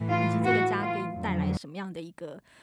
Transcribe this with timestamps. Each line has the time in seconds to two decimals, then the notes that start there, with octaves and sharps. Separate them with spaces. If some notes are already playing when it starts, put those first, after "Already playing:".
Already playing: A2 E3
0.10 F4
0.44 F#4
0.81 F4
1.16 F2 D3 F#3